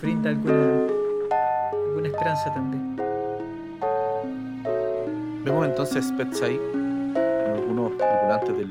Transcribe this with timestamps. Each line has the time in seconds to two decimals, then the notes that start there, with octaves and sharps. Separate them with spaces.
0.05 A3
0.47 C4 F#4 A4 D#5
0.89 G#4
1.31 D#5 F#5 A5
1.73 G#4
2.14 D#5 A5
2.56 C4
2.98 E4 G#4 C5 F#5
3.40 E4
3.81 A4 C#5 F#5 A5
4.24 C4
4.65 F#4 A4 C#5 E5
5.07 D#4
5.48 F#4 C5 E5
5.91 C4
6.32 E4 G#4
6.74 C#4
7.15 E4 C5 E5
7.58 F#4
7.99 C5 D#5 G#5
8.42 F#4